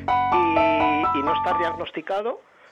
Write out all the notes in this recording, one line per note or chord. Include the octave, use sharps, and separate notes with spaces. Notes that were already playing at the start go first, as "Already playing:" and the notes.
Already playing: F#1
F#5 B5
A5 D6
E5 A5
F#5 B5
B5 E6
A5 D6
A5 D6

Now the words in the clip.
y, no estar diagnosticado